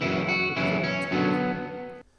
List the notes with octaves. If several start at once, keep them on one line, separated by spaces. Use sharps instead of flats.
F#2 C#3 E3 E4
F#4
F#2 C#3 E3 E4
C#4
F#2 D3 F#3 B3